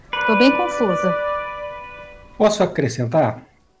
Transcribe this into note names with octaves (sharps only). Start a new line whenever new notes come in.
B4 D5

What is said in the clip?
tô bem confusa. Posso acrescentar?